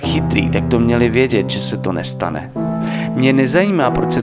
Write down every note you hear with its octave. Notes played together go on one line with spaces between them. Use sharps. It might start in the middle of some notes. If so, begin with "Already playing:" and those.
E2 C3 E3
C3 G3 C4
E3 A3 E4 A4
E3 B3 F#4